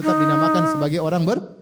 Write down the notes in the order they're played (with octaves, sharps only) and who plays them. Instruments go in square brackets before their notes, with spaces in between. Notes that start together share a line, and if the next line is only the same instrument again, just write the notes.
[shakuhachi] D#4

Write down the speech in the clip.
tetap dinamakan sebagai orang ber,